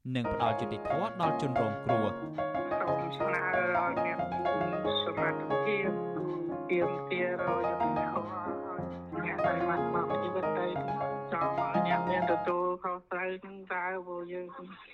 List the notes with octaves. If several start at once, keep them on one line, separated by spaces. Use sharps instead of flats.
G#2 A#4 D#5
G#5
C#5 F5
G#3 F4
D#5
A#2 C#5 F5
A#3 C#4 F4 D#5 G#5
C#3 C#5 F5
A#3 F4 C#5 F5
D#3
C#5 F5
C#4 F4 C#5 F5
D#5 G#5
C#3 D#5 G#5
G#3 F4 A#4 D#5
A#2 C#5 F5
F5 A#5
A#3 C#4 F4
D#5 G#5
F2 F5
G#5
C#5 F5
D#3 G#3
F5
D#5
G#2 G#4 C#5
D#3 C#4 F4 A#4 D#5
C#3 G#4 C#5
F3 G#3 F4
D#3
C#4 F4
C#3 G#4 C#5
A#3 F4
C#5
F2 F4 A#4
D#5 G#5
D#3 A#3 F5 A#5
D#5 G#5
G#2
G#3 C#4 F4
F2
D#3 G#3 F4
D#5
F2 C#5 F5
F4
C#3 A#3 G#4
G#4
G#2 G#4 C#5
D#3 G#3 A#4 D#5
C#3 F5
G#5
C#5 F5
G#3 C#4
C#3 D#5 G#5
F5 A#5
F3 G#3 F4 D#5 G#5
F5 A#5
G#2 A#5
G#5
F5
D#5 G#5